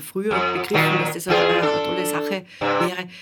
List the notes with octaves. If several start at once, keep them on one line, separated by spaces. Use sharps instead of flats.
F2
A#2 D#3 F#3
E2 F4 G#4
D4 A4
G2 C3